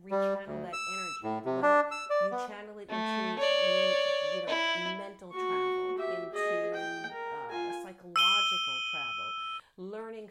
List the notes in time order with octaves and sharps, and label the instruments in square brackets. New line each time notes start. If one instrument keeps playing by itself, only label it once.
[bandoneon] G3
D2
E6
A2
C3
D4
E6
D5
B3
[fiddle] A3
C#5 D5
E4
[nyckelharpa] F#4 C#6
G4 E5
G#4 D#5
G5
A#4
F4 G#5
[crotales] E6 D#7 G7